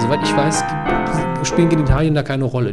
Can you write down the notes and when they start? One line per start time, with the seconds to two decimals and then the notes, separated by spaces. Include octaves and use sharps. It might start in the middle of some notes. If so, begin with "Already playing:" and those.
Already playing: G2 A#5
0.12 A#5
0.23 D#3 G#3
0.33 G#5
0.54 C#2 G5
0.85 C3 F3 A3 D4 F#5
1.17 C3
1.49 E3 A3 C4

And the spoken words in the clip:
Soweit ich weiß, spielen Genitalien da keine Rolle.